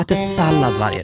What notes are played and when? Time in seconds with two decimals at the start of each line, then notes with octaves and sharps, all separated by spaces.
0.11 G3
0.38 F4
0.51 G4
0.64 F4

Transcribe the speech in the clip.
äter sallad varje